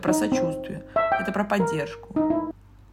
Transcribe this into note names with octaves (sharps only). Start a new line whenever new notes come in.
D#4
C4
E5
G5
A#4
D#4
E4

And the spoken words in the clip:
про сочувствие, это про поддержку.